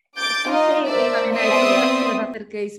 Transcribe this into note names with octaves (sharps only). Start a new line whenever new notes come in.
D6 G6 A6
D#4 F4 D#5 F5
D4 A#4 C5 D5 E5
B3 C4 D5 E5 C6 D#6